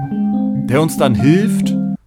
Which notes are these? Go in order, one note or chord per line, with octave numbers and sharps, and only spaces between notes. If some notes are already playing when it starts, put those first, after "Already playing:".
Already playing: C#3 G5
G#3
C4
C#3
C#3
G#3
D#3 F5
G3
C4